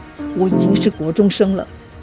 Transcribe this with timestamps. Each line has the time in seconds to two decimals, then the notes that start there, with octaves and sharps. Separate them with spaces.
0.19 D4
0.51 C3 D#3 F3 A3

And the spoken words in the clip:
我已经是国中生了。